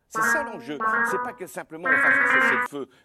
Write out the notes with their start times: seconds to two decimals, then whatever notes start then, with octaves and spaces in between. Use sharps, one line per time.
0.15 A3
0.23 A#3
0.80 A3
0.93 A#3
1.08 B3
1.85 C4
1.92 C#4
2.03 C4
2.11 C#4
2.21 B3
2.30 C4
2.41 A#3
2.48 B3